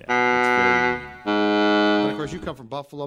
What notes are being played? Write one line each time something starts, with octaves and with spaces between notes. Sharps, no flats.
B2
G#2